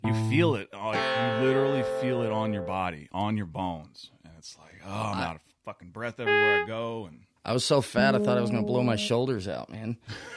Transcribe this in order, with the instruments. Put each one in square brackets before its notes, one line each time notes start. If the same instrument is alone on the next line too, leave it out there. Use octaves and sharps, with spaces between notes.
[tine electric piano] A2
[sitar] C3 A3
[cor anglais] G#4
[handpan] G#3